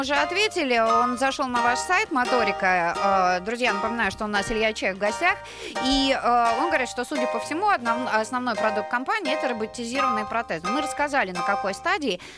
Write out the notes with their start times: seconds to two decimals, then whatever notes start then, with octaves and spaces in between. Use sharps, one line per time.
0.15 D5 F5 C6 D#6
0.86 D5 F5 C6 D#6
1.55 G4 A#4 D#5 A#5
2.25 G4 A#4 D#5 A#5
2.95 G4 A#4 D#5 A#5
3.65 G4 A#4 D#5 A#5
4.35 A#4 D5 G5 A#5
5.05 A#4 D5 G5 A#5
5.75 A#4 D5 G5 A#5
6.45 A#4 D5 G5 A#5
7.15 C5 D#5 G5 A#5
7.85 C5 D#5 G5 A#5
8.55 C5 D#5 G5 A#5
9.25 C5 D#5 G5 A#5
9.95 C5 G5 C6 D#6
10.65 C5 G5 C6 D#6
11.35 C5 G5 C6 D#6